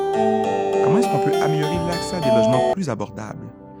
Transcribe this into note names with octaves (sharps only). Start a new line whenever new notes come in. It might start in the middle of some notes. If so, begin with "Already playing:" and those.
Already playing: G4
A2
G2
G2
G3
F4
D4
A4
A3
B2